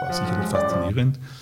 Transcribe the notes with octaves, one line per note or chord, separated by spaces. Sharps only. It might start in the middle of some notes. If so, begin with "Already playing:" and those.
Already playing: F#5
F3
B1
G#3
A1 D5
F3